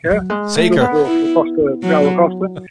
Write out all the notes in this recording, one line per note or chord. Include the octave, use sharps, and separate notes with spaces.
F#3
G#3
A3
B3
E4
F#3